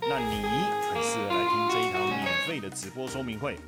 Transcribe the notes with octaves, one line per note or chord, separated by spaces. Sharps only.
A#4
G#4
G#4
A#3
F4
F4
F#4
F#4
C#4
C#5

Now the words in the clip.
那你很适合来听这一堂免费的直播说明会。